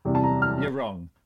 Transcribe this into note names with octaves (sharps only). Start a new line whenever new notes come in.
E2 C3 G3 C4
A5
A#5
F6